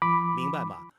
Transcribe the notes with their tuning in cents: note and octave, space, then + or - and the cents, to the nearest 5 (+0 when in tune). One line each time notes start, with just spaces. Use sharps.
F3 -40 B5 +0 D6 +0